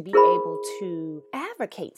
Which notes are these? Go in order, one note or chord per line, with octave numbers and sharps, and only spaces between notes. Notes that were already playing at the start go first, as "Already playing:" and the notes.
E4 G#4 A#4 C5 D#5 B5